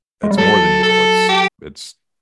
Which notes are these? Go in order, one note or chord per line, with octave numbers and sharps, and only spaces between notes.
G#3
G3
F#3 A4
A4
G4